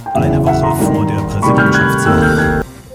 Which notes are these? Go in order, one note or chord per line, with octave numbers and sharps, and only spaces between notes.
G5
F#1 E2 C#3 E3 E5 F#5
E5 F#5
A#5 C6
G#1 G2 D#3
D2 C3 D#3 G3 B5 C#6
F6 G6
F#6 G#6
F1 D#2 D#3 E6 F#6
F6 G6
F#6 G#6